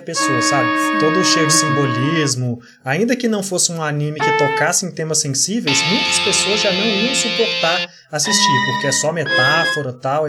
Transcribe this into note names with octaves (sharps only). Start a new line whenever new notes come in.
D#4 C#5
A4
F3 A4
G#3 B5 A#6
C5 G#6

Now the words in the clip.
pessoa, sabe? Sim. Todo cheio de uhum. simbolismo. Ainda que não fosse um anime que tocasse em temas sensíveis, muitas pessoas já não iam suportar assistir, porque é só metáfora tal.